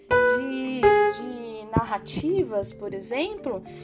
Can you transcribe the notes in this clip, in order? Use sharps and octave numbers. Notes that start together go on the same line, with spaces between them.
B4
G#4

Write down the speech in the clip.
de, de narrativas, por exemplo,